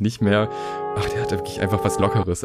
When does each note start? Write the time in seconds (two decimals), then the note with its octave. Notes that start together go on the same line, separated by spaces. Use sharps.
0.21 F#2 D#3 F#3 F#4 G#4
1.52 G4 A4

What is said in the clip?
nicht mehr. Ach, der hat wirklich einfach was Lockeres.